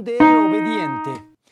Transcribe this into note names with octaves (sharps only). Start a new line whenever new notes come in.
D#4